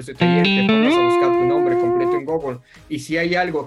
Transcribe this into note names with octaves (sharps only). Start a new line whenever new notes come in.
F3
G3
A3
F4